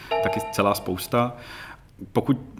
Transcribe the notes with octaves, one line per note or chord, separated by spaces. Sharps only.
A#4 E5 G#5 A5